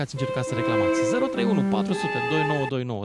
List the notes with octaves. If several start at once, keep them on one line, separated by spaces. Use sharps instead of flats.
C5
E4 C5
G3
G#4 A5